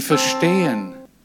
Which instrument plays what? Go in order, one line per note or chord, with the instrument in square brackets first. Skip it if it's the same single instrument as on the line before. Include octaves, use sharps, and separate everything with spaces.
[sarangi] C4 [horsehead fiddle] A5 [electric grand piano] E6